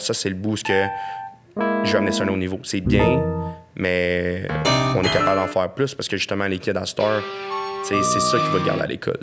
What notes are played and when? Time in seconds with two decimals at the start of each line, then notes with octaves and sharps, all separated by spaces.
0.65 G5 A5
1.57 G#3 A#3 E4
2.85 C#2 G#2 B2
2.99 F2 E3 A#4 D#5 A5
4.49 D#2
4.65 A#1 C3 D#4 D5
5.04 G#1 G#4 E5 G7
5.19 D4 E6
7.00 G3
7.50 A5 C#6
7.93 B1 D#5 D6
8.36 D#3 F3 C4